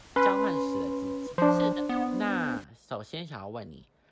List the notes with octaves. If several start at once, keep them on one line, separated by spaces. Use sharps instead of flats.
C#4 B4 C6
F3 D4 C5
B3